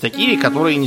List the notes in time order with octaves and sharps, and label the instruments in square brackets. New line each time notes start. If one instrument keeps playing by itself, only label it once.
[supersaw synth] C#4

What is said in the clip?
такие, которые не